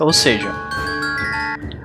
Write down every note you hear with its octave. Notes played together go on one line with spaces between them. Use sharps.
G#5 G#6
C#6 F#6
C#6 G6
G#6
F6 G#6
B6
A#6
A5 A6
A#6